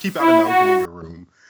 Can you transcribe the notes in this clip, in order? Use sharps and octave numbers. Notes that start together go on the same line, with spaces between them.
E4
F#4